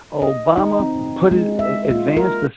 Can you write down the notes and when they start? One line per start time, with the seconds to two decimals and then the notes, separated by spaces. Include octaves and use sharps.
0.22 D#5
0.57 D#4
0.79 C4
1.31 G#3
1.59 E5
1.90 F4
2.17 A#4